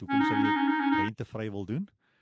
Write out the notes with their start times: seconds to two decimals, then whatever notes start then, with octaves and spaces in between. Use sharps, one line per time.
0.09 C#4
0.20 D#4
0.32 C#4
0.44 D#4
0.56 C#4
0.68 D#4
0.79 C#4
0.91 D#4